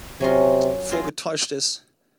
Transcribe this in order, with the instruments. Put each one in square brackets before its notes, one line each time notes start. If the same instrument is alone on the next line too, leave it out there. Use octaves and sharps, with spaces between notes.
[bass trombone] C3 [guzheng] F#3 C#4 F4 A#4 D#5
[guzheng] F#3 C4 F4 G#4 D#5